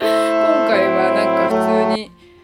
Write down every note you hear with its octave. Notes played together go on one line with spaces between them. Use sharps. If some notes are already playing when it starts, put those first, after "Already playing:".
Already playing: A3 E4 A4 C5 E5
A2 F#3 C4 E4
A2 F#3 A3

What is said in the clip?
今回はなんか普通に